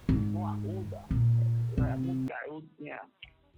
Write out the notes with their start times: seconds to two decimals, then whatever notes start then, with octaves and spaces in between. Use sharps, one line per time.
0.09 G#2
1.11 A#2
1.78 C3